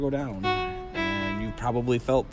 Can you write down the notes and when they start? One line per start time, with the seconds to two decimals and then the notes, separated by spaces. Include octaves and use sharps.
0.44 F#4
0.94 E4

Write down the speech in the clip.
go down, and you probably felt